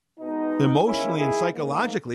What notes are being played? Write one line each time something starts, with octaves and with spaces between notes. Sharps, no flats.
B2 G#3 B3 D#4
E2 D#3 A#3 C#4 E4
E4 G#4
G#2 D#3 A#3